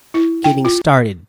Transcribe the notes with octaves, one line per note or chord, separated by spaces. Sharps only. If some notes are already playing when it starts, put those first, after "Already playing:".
E4
G5
F4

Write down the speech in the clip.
getting started.